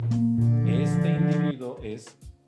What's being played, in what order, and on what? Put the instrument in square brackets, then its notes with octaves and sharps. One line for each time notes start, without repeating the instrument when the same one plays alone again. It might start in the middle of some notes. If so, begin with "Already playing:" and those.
Already playing: [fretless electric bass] A#2
A#3
[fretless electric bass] A#2 [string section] D3
[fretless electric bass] F3
F3
F3